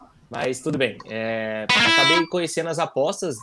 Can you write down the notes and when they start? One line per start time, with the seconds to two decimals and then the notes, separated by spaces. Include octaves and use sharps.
1.70 B3
1.75 G#3
1.80 A#3
1.85 E4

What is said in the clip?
Mas tudo bem. É, acabei conhecendo as apostas.